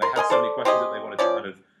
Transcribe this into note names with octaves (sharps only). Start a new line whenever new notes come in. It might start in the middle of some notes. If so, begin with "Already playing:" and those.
A#4 C6
A#4 D#5 G#5 C6
A4 C5 D5
C4 G4 G#4 D#5
F3 C#4 D5